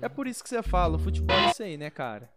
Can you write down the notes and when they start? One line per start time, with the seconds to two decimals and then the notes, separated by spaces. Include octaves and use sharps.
0.65 G1
0.84 D#2
1.30 F4 B4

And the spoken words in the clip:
É por isso que você fala, o futebol é isso aí, né, cara?